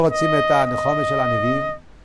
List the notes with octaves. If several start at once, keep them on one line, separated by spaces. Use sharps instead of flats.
D#5
D#5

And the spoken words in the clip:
רוצים את הנחומה של הנביאים?